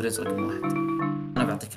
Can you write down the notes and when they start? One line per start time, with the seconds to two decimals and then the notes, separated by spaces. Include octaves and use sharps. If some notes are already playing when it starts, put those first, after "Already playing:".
Already playing: E4
0.16 A4
0.26 G3 D4 B4
0.39 E4
0.51 F#4
0.63 D3 G3 D4 E4
0.76 E4
0.88 E4
1.00 D3 G3 D4
1.38 D3 G3 D4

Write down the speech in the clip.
رينز رقم واحد. أنا بعطيك